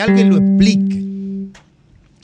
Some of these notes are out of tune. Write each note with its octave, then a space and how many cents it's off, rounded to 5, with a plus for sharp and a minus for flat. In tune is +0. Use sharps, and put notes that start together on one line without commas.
G3 -10